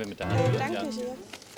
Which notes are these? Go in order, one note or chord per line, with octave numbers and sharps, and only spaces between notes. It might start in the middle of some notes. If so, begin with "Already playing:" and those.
F2
A2
E3
B2
A3